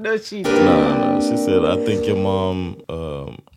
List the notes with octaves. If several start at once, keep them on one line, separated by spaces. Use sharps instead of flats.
A#3 C4 D4 G4 A#4 B4